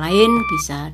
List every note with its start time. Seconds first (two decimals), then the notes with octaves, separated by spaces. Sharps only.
0.11 D6